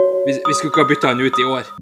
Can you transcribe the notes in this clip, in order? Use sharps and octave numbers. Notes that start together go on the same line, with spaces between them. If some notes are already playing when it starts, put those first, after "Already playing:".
Already playing: F#4 C#5
D#6
D#6
E6
D#6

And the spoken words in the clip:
Vi, vi, skulle ikke ha bytta han ut i år.